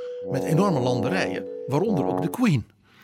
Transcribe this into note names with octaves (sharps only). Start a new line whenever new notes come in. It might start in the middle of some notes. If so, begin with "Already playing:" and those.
Already playing: B4
F#2 B4
F#2
A4
F#2
A4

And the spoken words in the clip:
Met enorme landerijen, waaronder ook de Queen.